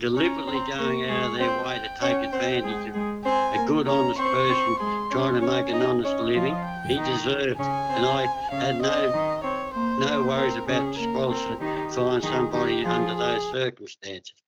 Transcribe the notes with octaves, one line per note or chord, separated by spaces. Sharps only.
C#4 C#5 A#5
C4 C5
A#3 A#4 C#6
G#3 G#4 C#6
C4 C5 G5
G5
C#4 C#5
C4 C5
G#3 G#4
G#3 G#4
C4 C5 G#5
A#3 A#4
C#4 C#5 A#5
C4 C5 C#6
C4 C5
G#3 G#4 C6
C#4 C#5
C#4 C#5 G#5
D#4 D#5
C#4 C#5 D#5
F3 F4
G5
D#3 D#4
C#3 C#4 G#5
C4 C5
C#3 C#4 F5
C4 D#5
D#3 D#4
C4 C#5
A#3 C5
A#3
C4 A#4
C#3 C#4 G#4
A#3 A#4
C4 A#4
D#3 D#4 G4
G4
D#3 D#4 G#4
D#3 D#4 G4
F3 F4 G#4
G#4